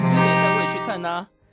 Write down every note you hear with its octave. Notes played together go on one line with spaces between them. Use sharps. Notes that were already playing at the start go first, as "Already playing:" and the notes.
Already playing: C3 F3 G#3
D#4 G4